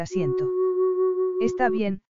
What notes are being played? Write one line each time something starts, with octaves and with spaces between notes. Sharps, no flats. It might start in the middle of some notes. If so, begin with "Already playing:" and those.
F#4
F#4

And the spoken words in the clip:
asiento. Está bien,